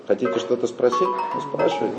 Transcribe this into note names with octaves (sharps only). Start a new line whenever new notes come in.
F#4 A#4 C#5
D#4 G#4 B4 C#6
B5
A#5
B5
D#4 F#4 A#4 C#5 A#5
G#5